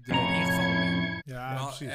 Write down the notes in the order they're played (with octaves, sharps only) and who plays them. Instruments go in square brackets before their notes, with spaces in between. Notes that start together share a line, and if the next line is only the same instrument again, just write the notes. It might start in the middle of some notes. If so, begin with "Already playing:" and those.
[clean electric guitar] F2 A2 A#5 [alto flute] C#4 [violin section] E4 G#6 C#7